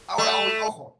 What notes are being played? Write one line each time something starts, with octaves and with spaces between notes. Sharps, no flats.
A3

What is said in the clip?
Ahora, hoy, ojo,